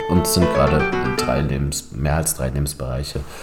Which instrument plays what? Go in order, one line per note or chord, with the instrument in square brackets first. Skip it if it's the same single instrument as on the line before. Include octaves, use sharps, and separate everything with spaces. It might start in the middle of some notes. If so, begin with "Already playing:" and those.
Already playing: [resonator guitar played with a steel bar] A4
A3
A3 B4
C#5
F#3 A4
G4
B2 F#4
G4
B2 A4